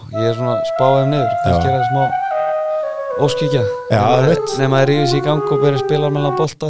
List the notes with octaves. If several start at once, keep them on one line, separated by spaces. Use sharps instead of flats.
E5
F5
E5
F5
F#5
F#5
F#5
G5
G5
D#5
C#5
C#5
B4
A4
A4
G#4
G4
F4
F4
F#4
G#4
G4
F#4